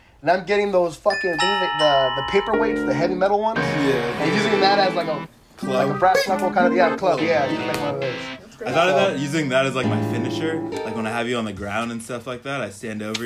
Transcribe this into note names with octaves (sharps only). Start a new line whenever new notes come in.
A6 D#7
G#5 A#5 E6 A#6 F#7
B5 C6 A#6 F#7
D2 A#4
C#2 C#3 E3 A#3 C#4 D#4 F#4 G6
E3 G4 A4 F6
G#3 C4 D#4
G3 G4
D#6
G#3 D4
A#3 C#4 A#4 C5
G#4 A4 C5 D#7
A2 E3 G3 A3 C4 D#4
B2 F#5
C3 C4 E4 C5
F#4 C5 C#5 F5 G5
F#3 D#4
A2 E3 G3 G#3 D4 F4
D#4 G4 A4 A#4